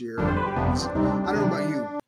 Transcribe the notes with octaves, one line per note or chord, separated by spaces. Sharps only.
G1 F2 D3 G3 D4
C5
B4
G4
G1 F2 C3 F3 B3 D4
C4
D4
D2 C3 G3 C4 D#4
D4
D4
C3 D#3 G3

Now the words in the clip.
year. I don't know about you,